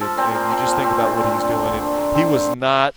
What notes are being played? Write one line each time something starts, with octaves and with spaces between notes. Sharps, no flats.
F3 A4
A#2 C4
F3 A#3
F3 C4
A#2 A#3
A3 C4
A#2 D4
A#2 C4
A3
D3
D3
D3
D3 A#3
D3 C4
A3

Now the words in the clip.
And and you just think about what he's doing, and he was not.